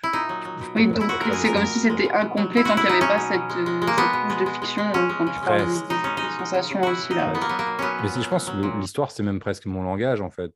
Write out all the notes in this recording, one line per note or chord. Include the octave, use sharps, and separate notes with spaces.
E4
A#2 D#4
F#3
F#3
B2
F#3
B2
E4
A#2 F#4
G#3 A#4
G#4
A#2 A#4
B2 A#4
B2
G#3
B2
B2
F#3
B2 E4
B2 F#4
E4
B2 D#4
F#3 C#4
B2
B2
G#3
G#3
G#3
A#3
G#3 B3
B2
G#3
G#3
G#3
G#3
G#3 C#4
G#3
C#3
G#3
G#3
G#3
B2 D#4
G#3 C#4
D#4
G#3
G#3
C#3
C#3
B2 E4 F#4
B2
D#4
F#3
F#3 B3
A#3
F#3 B3
A#3
B2
F#3 B3 C#4
A#2
F#3
F#3
F#3
A#2